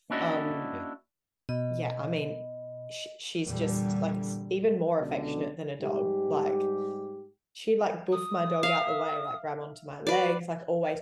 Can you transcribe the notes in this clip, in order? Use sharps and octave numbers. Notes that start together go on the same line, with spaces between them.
A#3 C#4 D4 E4 F#4 D#5
B2 D#5
E2 A#2 D3 G3
C#2 B2 D3
G#2 G3 G4
D#6
E5 F5
F#4 B4 D5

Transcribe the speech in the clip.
Um, yeah, yeah. I mean, sh- she's just like even more affectionate than a dog. Like she'd like boof my dog out the way, like grab onto my legs, like always